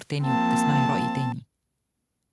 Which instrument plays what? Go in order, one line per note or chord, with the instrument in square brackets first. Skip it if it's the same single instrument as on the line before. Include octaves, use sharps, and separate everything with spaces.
[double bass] F3 A#3 [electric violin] C4 A5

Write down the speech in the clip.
تاني وتسمعي رأي تاني؟